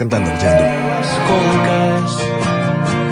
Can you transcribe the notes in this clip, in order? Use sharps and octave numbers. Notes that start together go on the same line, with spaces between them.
D3 B3
D#5
F3 D#4